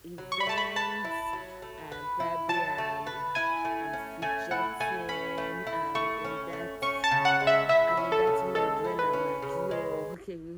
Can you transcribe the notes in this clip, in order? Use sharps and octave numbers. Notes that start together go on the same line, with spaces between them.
F#3
C#6
B5
A3 A5
B5
B4 A5
E4
F#3
A3
B4
E4
F#3 A5
A3
B4
E4 G#5
A3
C#4
A3 G#5
E4 F#5
A3 G#5
C#4 B5
A3
E4
A3 C#6
C#4
A3
C#4 C#6
A5
C#3
F#5
G#3
E5
E4 E5
C#4
A4
C#3
G#3 A4
E4
B4
C#4
C#3
G#3